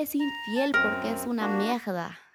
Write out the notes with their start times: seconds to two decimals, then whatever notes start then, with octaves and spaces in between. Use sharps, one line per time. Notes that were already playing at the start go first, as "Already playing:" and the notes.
0.20 A#5
0.56 A5
0.74 F#2 C4 A#4
1.40 A#3 D4 F#4